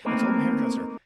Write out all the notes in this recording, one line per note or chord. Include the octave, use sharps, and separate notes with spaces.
A3 A#3 C4 D#4 A#4 B4